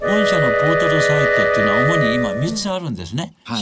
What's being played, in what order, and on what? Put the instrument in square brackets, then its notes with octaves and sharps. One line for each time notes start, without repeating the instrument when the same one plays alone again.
[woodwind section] G#4 B4 D5 D#5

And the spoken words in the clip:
御社のポータルサイトっていうのは主に今3つあるんですね、はい。